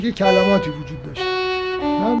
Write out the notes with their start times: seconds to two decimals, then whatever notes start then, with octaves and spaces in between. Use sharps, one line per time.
0.23 B4
1.17 F#4
1.81 D4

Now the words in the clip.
که کلماتی وجود داشت. من